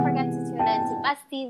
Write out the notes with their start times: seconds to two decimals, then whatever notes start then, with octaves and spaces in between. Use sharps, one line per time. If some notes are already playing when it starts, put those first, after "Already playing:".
Already playing: C3 E3 G#3 B3 F#5 G#5
0.59 G5 A5